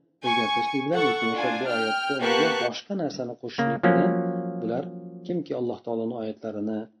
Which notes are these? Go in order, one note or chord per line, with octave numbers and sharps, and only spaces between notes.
G#5 C#6
A4 F#5 C#6
D4 F4 G#5
G5 F6
A#3 B3 G4 A5 C#6 F#6
C#3 A#3
F3 F#3 A#3 C#4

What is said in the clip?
o'zgartirishlik bilan yoki bo'lmasa bu oyatga o'rniga boshqa narsani qo'shishlik bilan bular kimki alloh taoloni oyatlarini